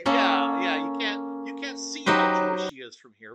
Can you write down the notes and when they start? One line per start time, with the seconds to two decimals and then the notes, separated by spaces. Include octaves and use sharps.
0.06 A#3 C#4 A4
2.06 F#3 D#4 G4 B4 C5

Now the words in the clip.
It means- Yeah, yeah, you can't you can't see how Jewish she is from here,